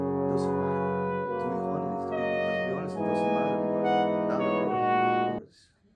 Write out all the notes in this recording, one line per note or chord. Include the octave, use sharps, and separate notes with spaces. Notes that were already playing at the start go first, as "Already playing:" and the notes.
Already playing: F#2 C#3 F#3
B4
F#2 C#3 F#3 A#3
D#5
G#2 E3 B3 D#4 G#5
F#5
C#5
A#2 G#3 D#4 F#4